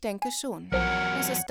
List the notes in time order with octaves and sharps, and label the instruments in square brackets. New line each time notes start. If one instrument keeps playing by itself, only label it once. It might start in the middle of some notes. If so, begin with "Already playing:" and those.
[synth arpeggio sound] G#5
[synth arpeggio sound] B1 F3 [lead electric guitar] E2 F#3 [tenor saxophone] A#4 [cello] C#5 F#5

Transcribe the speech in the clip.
denke schon. Es ist